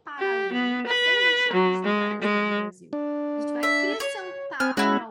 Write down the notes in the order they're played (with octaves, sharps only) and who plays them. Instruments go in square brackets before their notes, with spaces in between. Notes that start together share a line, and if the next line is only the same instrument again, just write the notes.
[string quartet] G4
B3
B4
F#3
G#3
G#3
[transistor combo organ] D4
[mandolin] E5
C#5
[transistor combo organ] C4 G#5 [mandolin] F6
[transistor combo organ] G#3 C#4 [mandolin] E4 F#4